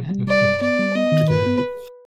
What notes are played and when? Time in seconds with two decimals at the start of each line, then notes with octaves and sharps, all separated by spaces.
0.11 G3
0.27 G3 D5
0.44 G2
0.61 B3 D5
0.79 G3
0.95 B3 D#5
1.12 D#3
1.29 G2 B4
1.46 B3